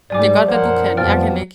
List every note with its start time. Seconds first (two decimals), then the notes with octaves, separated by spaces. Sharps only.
0.10 G#2 G3 D5 G#5 D6
0.48 F#2 B2 F3 A#4 C5 C#5 F#5
0.97 F2 F3 G3 B3 G5 F6 A6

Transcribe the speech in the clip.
Det er Mm. godt, hvad du kan. Jeg kan ikke.